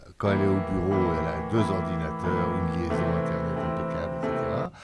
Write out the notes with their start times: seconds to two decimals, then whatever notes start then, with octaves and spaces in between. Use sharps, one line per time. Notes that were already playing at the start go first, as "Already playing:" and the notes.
0.24 A2 E3 A#3 E4
0.91 A2 E3 A#3 E4
1.57 A2 E3 A#3 E4
2.24 A2 E3 A#3 E4
2.90 C3 E3 A3 C4 E4
3.56 C3 E3 A3 C4 E4
4.23 C3 E3 A3 C4 E4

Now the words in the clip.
quand elle est au bureau, elle a deux ordinateurs, une liaison Internet impeccable, etc.